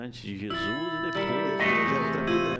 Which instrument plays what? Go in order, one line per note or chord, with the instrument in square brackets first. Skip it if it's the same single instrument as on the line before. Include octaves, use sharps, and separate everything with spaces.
[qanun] E4 [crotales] E6 A6
[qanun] G3 A#4 E5 [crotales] E6 C#7
[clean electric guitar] E2 A3 D#5
[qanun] C3 G#4
[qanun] F4 [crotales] E6 G#6 D#7